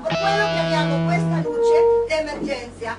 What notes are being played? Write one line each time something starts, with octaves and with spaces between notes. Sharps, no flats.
E3 E5
A#4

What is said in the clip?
Per quello che abbiamo questa luce di emergenza.